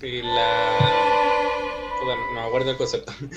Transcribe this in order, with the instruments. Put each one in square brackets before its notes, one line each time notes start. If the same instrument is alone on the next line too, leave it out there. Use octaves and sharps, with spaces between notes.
[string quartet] D4 B4 C5 [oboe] A5
[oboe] B5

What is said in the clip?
la. no me acuerdo el concepto.